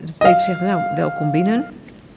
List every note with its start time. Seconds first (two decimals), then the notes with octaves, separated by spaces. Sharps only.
0.21 D#5
0.25 F5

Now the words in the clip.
Peter zegt nou, welkom binnen.